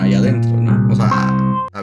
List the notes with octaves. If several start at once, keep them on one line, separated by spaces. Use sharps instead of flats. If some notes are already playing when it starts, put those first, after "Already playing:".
Already playing: C2
A#2
C2
C2 C5